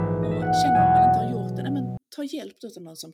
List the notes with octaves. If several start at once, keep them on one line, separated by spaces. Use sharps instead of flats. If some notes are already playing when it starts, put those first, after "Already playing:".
Already playing: A#1 G#2 E3 E5
D#5
E5
F#5
F#5
F#5
E2 B2 F#3 G#5
F#5
D#5